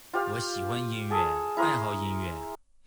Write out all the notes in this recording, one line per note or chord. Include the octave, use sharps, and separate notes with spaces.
F4 G4 F5
G#4 A4
E4 A#4 C6 D#6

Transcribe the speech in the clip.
我喜欢音乐呀，爱好音乐呀，